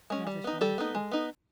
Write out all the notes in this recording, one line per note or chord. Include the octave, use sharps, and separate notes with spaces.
G#3 C#4
G3
B3 D#4
G3 A4
B3 D#4
G#3
B3 D#4